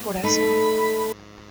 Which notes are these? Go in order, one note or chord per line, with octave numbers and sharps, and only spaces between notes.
A3 D#4 B5